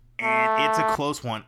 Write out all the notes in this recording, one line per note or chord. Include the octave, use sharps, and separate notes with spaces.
A3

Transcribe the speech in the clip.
and it's a close one.